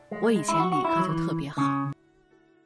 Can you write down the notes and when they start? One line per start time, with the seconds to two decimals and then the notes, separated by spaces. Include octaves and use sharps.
0.11 G#3
0.24 G#3
0.36 G#3
0.48 E4
0.60 F#4
0.72 F#4
0.85 E4
0.96 F#3
1.09 E3
1.58 C#3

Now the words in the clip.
我以前理科就特别好。”